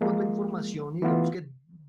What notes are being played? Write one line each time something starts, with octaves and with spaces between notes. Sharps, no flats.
F3 G#3 A#3
E3 A3 B3 F4